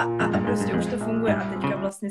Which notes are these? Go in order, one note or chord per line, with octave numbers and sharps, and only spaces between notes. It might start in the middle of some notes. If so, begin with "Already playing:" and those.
Already playing: A#2
F2 G#3
G2
G#2 G#3
G2
F2 G#3
A#1
G#2 G3
C4
C#3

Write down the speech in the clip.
a prostě už to funguje a teďka vlastně